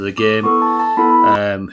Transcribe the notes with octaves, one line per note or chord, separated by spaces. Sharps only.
D6
B3 E4 A4 C#6
A5
A5
B3 E4 A4 B5
B5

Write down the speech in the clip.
the game, um,